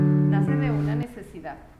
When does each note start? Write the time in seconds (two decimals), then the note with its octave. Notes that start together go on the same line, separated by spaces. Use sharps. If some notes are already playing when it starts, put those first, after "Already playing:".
Already playing: D3 F#3
0.48 D3